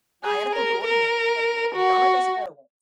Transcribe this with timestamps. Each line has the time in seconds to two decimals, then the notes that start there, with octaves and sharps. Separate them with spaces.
0.24 G#4
0.55 A#4
0.84 A#4
1.75 F#4